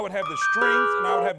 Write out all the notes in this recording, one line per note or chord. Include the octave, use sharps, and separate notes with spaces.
D6 D#6
G6
G#4 B4 B5 D6 F6 F#6
G#4 A#4 F5